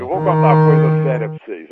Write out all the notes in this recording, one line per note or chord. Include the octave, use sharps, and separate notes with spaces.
D#3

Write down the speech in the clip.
eu vou contar uma coisa séria pra vocês.